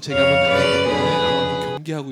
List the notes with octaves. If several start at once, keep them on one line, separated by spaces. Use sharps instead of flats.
F2 C#3 C#5 F5
F#2 C#3 B4 D5
F2 D3 G#4 B4
F2 C#3